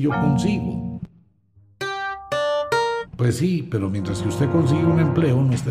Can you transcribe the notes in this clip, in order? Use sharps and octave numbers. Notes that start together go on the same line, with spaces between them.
E2 A#2 C#3 F3 F#3 A#3
G4
D4
A#4
E2 G2 A#2 D#3 F3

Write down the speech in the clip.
yo consigo. Pues sí, pero mientras que usted consigue un empleo no está